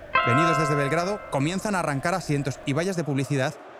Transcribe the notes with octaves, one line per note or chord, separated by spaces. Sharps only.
C5 E5 F5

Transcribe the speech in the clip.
venidos desde Belgrado, comienzan a arrancar asientos y vallas de publicidad